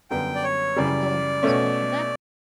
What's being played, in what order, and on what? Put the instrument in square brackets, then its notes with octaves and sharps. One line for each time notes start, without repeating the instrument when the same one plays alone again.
[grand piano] F#2 D3 G3 B3 [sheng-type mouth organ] G5
[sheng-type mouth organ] D5
C#5
[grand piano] F#2 C#3 E3 G3 [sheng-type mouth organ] D5
[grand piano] B2 A3 C#4